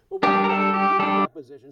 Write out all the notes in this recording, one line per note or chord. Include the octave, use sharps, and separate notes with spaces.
G3 D4 G4
A#4
A4
G4
G3 D4 A4